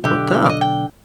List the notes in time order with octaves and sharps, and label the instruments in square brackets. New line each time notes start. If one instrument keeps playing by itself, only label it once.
[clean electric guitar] B1 D3 [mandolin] G4
[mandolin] D5 D#5
G5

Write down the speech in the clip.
puota